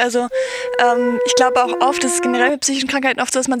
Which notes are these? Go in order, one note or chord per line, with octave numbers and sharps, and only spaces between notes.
C5
B4
F4